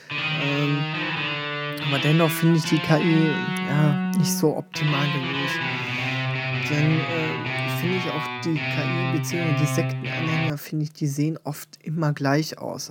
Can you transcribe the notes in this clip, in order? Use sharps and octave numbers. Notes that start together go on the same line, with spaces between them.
D3
D#3
D#3
F3
E3
D#3
D3
D#3
E3
F3
F#3
E3
F3
E3
F3
E3
C3
B2
B2
C3
C3
B2
C3
C#3
B2
C3
B2
C3
C3
C3
B2
C3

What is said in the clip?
Ähm, aber dennoch finde ich die KI ja nicht so optimal gelöst dann ähm, finde ich auch die KI bzw. die Sektenanhänger, finde ich, die sehen oft immer gleich aus.